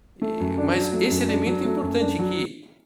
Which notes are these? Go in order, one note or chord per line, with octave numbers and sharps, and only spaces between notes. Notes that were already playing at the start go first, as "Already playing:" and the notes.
A3
F#2
D4
F#3
A3
F#2
D4
F#3
A3
F#2
D4
F#3